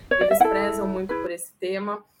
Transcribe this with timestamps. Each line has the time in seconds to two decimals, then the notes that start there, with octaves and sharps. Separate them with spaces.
0.11 C#5
0.21 D5
0.31 E5
0.40 E4 F#5
0.44 A4
1.09 E4 G#4 B4